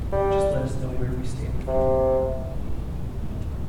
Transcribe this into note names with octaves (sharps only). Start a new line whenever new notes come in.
G3
C3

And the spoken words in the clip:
just let us know where we stand with you.